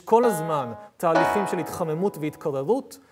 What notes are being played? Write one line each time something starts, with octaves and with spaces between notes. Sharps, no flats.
G#3
B3 C#4 D#4 E4 F#4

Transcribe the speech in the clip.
כל הזמן תהליכים של התחממות והתקררות,